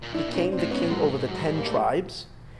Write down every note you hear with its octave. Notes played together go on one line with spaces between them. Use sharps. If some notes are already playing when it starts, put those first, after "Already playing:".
A#2
A2 D4 E4
A#2 C#4 D#4
C4 D4
A2
G#2 B3 C#4
A2
G#2 F#3 G#3
F#3
G3
A#3
G3 A3